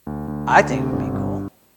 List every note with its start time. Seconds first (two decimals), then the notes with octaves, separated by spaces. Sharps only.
0.07 D2
0.28 D2
0.49 D2
0.72 C3
0.93 G1
1.15 G2